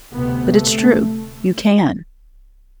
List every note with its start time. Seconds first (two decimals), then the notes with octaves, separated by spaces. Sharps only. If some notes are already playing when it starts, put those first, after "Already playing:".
0.12 D2 C3 B3
0.48 A3